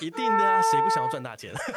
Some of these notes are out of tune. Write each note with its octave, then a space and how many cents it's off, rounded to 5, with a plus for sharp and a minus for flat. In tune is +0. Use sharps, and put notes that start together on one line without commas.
A4 +30